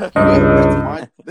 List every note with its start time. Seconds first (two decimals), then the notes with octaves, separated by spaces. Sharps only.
0.16 C#2 G2 D#5